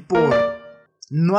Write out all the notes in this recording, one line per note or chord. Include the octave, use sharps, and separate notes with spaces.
A#3 A#4
D5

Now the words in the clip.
por no